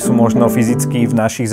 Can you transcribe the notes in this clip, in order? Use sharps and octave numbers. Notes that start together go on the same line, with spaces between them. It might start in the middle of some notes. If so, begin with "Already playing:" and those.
A2 A3 G4 D5
A2 A3 G4 D5
D3 B3 G4
D3 B3 G4